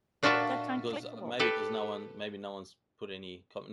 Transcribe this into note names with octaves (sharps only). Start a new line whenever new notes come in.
A#2 D4 F4 F#4 E5 A5
G4 A4 B4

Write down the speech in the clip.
That's unclickable. because uh, unclickable. maybe because no one maybe no one's put any comment.